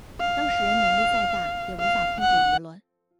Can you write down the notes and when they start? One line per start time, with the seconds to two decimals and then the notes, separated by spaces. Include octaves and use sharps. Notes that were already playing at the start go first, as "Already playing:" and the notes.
0.20 F5
1.80 F5
2.20 F#5